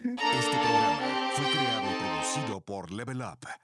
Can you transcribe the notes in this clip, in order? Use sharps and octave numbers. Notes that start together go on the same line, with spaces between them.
A#3 D4 A4 A#5
A5
C4 G4
G5
C4 D#4 A4 A5